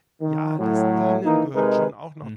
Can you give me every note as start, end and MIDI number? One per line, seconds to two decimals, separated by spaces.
0.21 0.56 51
0.59 1.18 45
0.59 1.18 54
1.24 1.43 51
1.24 1.43 52
1.24 1.43 58
1.24 1.43 63
1.55 1.87 48
1.55 1.87 56
1.55 1.87 63
1.55 1.87 68
1.55 1.87 70
1.55 1.87 71